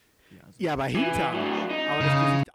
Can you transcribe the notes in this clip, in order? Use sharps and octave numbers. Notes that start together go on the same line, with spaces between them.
E3
A2 F#3
D#4
C#3